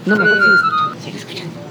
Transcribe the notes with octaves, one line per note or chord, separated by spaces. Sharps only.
F#6
F6
F#6
F6
E6
D#6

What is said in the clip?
No, mejor Eh, sigue escuchando, sigue escuchando.